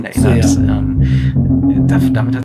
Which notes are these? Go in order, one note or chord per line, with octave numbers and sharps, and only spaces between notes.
F1 F2 C3 C4
A#3
C#4
G1 G2 C4
C#2 C3
F1 F2 C3 A#3
C4
C#4
F1 F2 C3 C4
C#4
C4
A#2